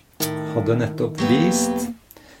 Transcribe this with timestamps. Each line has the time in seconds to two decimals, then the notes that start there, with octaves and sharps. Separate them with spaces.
0.20 A2 D#3
1.18 E1 F#3 A#3 B3 G4 B4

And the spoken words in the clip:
hadde nettopp vist